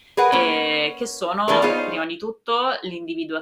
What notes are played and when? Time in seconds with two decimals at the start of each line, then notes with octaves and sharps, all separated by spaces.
0.17 G#4 A#4 B4 F#5
0.32 A#3 C#4
1.48 E3 G3 A#3 D4 G#4 A#4
1.62 B3 D#4 F4 G#4 C5 C#5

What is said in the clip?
eh, che sono prima di tutto